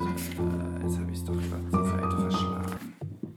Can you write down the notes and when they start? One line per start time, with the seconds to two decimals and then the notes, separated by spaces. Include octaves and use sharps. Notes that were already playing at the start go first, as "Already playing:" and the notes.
Already playing: F2 B5
0.38 F2
0.83 F2
1.28 F2
1.73 F#2 D6
2.03 D#6
2.18 F#2
2.34 D#6